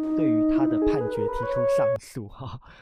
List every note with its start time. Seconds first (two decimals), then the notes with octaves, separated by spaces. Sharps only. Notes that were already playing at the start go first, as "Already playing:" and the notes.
Already playing: D#4
0.55 E4
0.62 D#4
0.82 G#4
1.01 B4
1.14 A#4
1.28 B4
1.43 C#5
1.56 C#5